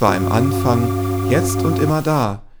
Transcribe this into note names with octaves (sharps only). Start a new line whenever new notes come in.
G2 C#4 F#4 F5 D6